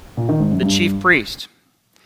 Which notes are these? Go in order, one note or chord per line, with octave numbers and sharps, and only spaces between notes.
A#2
D#3
G#2
F#2
G2